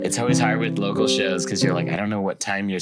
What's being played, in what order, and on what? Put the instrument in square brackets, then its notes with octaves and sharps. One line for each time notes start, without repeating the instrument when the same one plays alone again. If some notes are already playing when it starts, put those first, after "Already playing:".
Already playing: [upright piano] G3 D4 C5
C3 E3 C4
G3 C4 G4 C5
C3 E3 C4 G4 C5